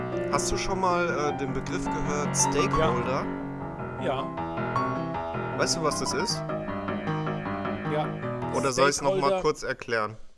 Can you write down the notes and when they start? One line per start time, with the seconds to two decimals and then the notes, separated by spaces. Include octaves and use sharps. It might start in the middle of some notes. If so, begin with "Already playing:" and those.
Already playing: B1
0.12 F3 D5
0.32 B1
0.51 A#2
0.70 B1
0.90 F3
1.09 B1
1.24 F#5
1.28 F#2 G5
1.48 F#1
1.67 C#3
1.86 F#1 A5
2.05 F#2
2.25 F#1
2.39 A5
2.43 C#3 A#5
2.59 D6
2.63 F#1
2.73 C#6
2.82 F#2
2.88 C6
3.03 F#1
3.21 C#3
3.40 F#1
3.60 E2
3.79 E1
3.98 C3
4.18 E3 C6
4.37 E2
4.57 E1
4.75 C3 C#6
4.95 E3
5.14 E2
5.34 E1
5.53 C3
5.72 E3
5.91 G2 C6
6.06 B5
6.11 G#1
6.20 A#5
6.30 D#3
6.35 E5
6.49 G#1 D#5
6.68 G2
6.88 G#1
7.07 D#3
7.27 G#1
7.45 G2
7.65 G#1
7.85 D#3
8.04 G#1
8.22 B2 D5
8.42 E2
8.52 D5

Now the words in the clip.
hast du schon mal äh, den Begriff gehört, Stakeholder? Ja, Weißt du, was das ist? Ja. Oder soll ich es nochmal kurz erklären?